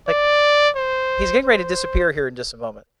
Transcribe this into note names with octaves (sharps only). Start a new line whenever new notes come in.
D5
C5
C5